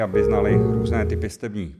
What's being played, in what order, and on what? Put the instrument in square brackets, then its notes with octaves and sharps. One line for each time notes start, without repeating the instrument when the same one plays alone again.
[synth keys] C2 G#4 A#4
G4 A4
A#2 F#3 A3 F#4 G#4
F#4 G#4
E2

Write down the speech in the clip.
aby znali různé typy pěstební